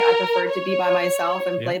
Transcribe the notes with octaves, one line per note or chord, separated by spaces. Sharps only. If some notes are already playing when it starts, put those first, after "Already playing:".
Already playing: A#4
C#5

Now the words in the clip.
I preferred to be by myself and play yeah.